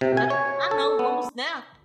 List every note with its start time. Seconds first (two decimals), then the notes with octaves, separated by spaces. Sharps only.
0.01 C3
0.17 G#5
0.30 C#5
0.71 A4
0.99 B3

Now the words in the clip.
Não é, ah, não, vamos, né?